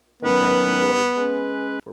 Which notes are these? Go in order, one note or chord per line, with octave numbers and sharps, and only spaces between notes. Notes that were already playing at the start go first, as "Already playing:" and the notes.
D#3 F#3 B3 C#4 B4
G#3 C#4 B4